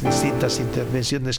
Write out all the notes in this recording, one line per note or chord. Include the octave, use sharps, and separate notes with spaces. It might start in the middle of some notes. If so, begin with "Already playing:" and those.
E2 C3 E3 A3 D4 G5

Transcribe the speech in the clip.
distintas intervenciones